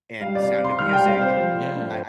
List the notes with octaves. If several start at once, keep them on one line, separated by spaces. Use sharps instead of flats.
G3 F5
C3 D5
C3
C6
G3 F6
G5
G3
F5
C3 C5
F3
A3
G2